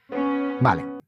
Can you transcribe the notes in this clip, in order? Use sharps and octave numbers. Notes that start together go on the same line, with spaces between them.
B3 C#4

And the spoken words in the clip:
Vale.